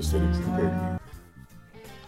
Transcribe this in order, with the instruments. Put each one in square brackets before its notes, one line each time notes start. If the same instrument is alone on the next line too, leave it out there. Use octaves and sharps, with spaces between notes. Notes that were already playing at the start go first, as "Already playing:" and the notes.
Already playing: [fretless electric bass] D#2 D#3 A#3 D4
[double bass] F3
[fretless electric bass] F#2 F3 A#3 D4 [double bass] F#3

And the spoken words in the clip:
Asterix inteirinha.